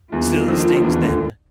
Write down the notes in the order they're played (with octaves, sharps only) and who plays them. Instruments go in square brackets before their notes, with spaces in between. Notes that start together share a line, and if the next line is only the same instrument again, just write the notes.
[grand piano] E2 E3 [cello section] D#3 G3 A#3 D4 F4
[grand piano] F2 F3
F3
E2 E3
D2 D3